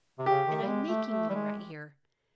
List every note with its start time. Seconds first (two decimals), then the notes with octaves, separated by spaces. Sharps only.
0.19 C3
0.26 C#3 G4
0.47 D#3
0.62 G3
0.67 G#3
0.88 A3
1.08 A3
1.30 G3
1.35 G#3